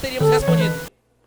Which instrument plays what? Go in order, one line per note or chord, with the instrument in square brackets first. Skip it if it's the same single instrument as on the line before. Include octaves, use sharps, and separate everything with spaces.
[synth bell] D3 [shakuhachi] A4
[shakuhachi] C#5
[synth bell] E3
[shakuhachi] B4